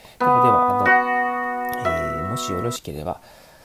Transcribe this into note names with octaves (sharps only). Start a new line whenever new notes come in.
B3
F#4
E5